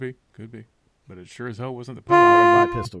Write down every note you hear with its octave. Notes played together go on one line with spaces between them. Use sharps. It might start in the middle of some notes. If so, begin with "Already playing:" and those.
F4